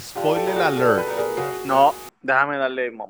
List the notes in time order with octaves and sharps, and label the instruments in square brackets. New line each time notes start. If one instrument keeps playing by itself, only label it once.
[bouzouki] D3 [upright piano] F4 G4
[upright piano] G4 A4
[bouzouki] G3 B3 D#4
[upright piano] F#4 G#4
[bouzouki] D3 [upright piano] G4 A4
[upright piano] A4 B4
[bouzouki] G3 B3 D#4
[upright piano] G#4 A#4
[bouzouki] C#3 [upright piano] F#4 G#4
[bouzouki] F#3 B3